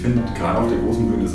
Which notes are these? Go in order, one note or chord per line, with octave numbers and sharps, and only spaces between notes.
G2
A#2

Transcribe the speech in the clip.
finde, gerade auf der großen Bühne ist